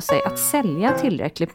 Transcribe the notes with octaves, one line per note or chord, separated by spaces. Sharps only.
C#5
B2
C3 E3 C5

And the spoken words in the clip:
sig att sälja tillräckligt